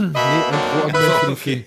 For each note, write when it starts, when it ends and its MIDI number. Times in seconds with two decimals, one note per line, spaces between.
0.15 0.49 47
0.15 0.49 58
0.15 0.49 59
0.15 0.49 75
0.15 0.49 76
0.15 0.49 83
0.51 0.83 50
0.51 0.83 51
0.51 0.83 54
0.51 0.83 58
0.51 0.83 60
0.51 0.83 62
0.94 1.26 71
0.94 1.26 76
0.94 1.26 83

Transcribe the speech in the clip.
nee, ein Pro-Argument so, für den okay.